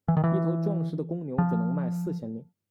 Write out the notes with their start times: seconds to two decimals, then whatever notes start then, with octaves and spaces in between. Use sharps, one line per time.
0.08 E3
0.17 D#3
0.24 E3
1.38 F3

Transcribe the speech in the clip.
一头壮实的公牛只能卖四先令；